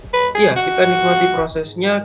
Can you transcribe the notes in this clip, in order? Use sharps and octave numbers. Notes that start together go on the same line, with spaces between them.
B4
G#4
F#4